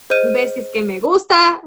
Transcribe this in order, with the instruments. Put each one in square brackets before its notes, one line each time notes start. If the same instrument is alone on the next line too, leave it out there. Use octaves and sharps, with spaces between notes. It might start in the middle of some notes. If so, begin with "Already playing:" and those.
[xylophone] G#4 C5 D#5 F6 G6 D#7